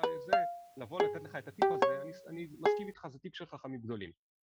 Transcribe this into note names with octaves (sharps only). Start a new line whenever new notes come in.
B4
F5
G#4
G4
C#5
G#4